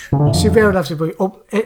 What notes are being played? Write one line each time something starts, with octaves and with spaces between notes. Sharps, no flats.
C#3
D3
A2
F2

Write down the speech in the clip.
Συμβαίνουν αυτοί που.